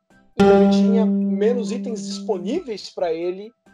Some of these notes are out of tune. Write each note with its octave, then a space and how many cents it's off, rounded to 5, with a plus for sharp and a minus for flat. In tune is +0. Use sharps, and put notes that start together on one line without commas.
G3 +20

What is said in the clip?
então ele tinha menos itens disponíveis para ele